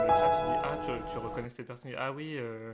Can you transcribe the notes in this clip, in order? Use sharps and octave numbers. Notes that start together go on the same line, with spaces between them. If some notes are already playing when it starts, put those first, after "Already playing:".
Already playing: B4 E5
G#5